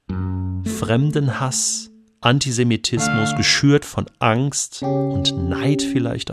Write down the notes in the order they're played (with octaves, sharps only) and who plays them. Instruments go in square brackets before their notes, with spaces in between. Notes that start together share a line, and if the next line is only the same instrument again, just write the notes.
[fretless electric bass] F#2
A3
[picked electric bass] D3 [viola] A3 F5
[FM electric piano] C#3 C#4 G4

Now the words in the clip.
Fremdenhass, Antisemitismus, geschürt von Angst und Neid vielleicht